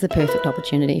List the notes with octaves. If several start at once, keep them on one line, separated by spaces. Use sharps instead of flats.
E5
A#4
B4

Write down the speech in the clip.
the perfect opportunity